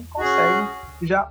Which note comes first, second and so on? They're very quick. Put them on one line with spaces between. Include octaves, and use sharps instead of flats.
F#4 G#4 C#4